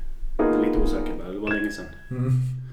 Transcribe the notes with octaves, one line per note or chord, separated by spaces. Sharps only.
A#3 B3 D#4 F4 G#4 A#4
G#6 E7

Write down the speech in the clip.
Jag är lite osäker bara, det var länge sedan. Mm.